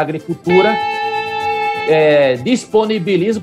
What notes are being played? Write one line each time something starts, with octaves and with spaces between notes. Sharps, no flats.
A4 G#5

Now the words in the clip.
agricultura é, disponibilizam